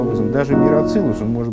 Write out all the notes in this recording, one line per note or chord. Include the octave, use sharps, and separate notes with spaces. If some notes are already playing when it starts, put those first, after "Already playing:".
Already playing: C#3 A#3 F#4
A#2 F#3 D#4 F#4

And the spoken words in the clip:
образом даже мироцилус, он может